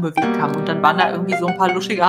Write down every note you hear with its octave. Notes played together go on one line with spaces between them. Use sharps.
G5
B2 G3 A#3 F#5
A5
G#5
F5
F#5
F#5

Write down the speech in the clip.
bewegt haben. Und dann waren da irgendwie so ein paar luschige